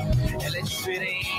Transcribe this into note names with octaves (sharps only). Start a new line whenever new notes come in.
B2
D3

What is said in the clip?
Ela é diferente,